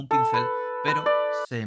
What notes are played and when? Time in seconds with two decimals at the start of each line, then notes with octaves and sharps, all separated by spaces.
0.11 A4
0.34 B4
0.88 B4
1.06 D5